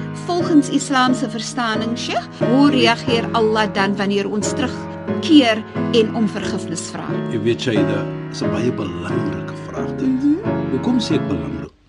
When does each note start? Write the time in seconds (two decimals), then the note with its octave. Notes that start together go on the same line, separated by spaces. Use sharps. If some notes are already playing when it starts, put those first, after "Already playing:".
Already playing: G#2 D#3 G#3 B3
0.40 D#3 F#3 B3 D#4
1.07 D#3 A3 D#4
1.74 G#2 E3 B3 D#4
2.41 D#3 F#3 A3 D#4
3.07 F#2 E3 G#3
3.74 C#3 G#3 B3
4.41 F#2 E3 G#3 D#4
5.07 G#2 F#3 A3
5.75 G#2 E3 B3 E4
6.42 G#2 F#3 A3 E4
7.09 D#3 F#3 A3
7.75 D#3 F#3 C#4 E4
8.43 G#2 E3 G#3 D#4
9.10 G#2 D#3 F#3 C#4 E4
9.76 E2 C#3 G#3
10.43 F#2 C#3 E3 A3 E4
11.10 C#3 E3 A3 E4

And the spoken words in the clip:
volgens Islam se verstaaning, Sheikh, hoe Nee. reageer Allah dan wanneer ons terugkeer en om vergifnis vra? jy weet dit is 'n baie belangrike vraag dit. Mm -hmm. Hoekom sê ek belangrik?